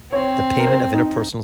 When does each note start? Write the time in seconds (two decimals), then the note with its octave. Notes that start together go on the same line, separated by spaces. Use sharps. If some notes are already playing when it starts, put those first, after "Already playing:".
0.12 C4 C#5
0.60 A#4
0.67 C5
0.94 D#4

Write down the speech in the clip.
The payment of interpersonal